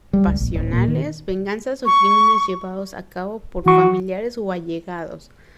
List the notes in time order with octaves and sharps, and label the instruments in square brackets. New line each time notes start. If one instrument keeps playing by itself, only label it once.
[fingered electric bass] G3
C#2
A#1
D1
A#2
D#3
[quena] C#6
[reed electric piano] E3 C#6 [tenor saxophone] F#4